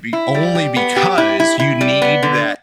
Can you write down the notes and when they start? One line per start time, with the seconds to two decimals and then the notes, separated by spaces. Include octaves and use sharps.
0.13 E4
0.35 G3
0.55 G4
0.77 B3
0.96 G4
1.18 E4
1.40 E4
1.59 E4
1.81 G3
2.02 B3
2.23 D3